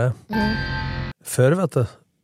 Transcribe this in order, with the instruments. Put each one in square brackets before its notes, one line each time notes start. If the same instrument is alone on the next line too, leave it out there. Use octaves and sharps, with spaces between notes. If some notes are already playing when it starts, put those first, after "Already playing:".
[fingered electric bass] F1 C#2 G2 [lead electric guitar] C3 F3 [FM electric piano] A5 [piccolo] G6